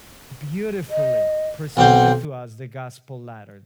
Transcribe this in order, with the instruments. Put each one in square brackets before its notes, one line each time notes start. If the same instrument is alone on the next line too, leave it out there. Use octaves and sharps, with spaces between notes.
[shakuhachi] D#5
[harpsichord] B1 C4 C5 [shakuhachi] F#5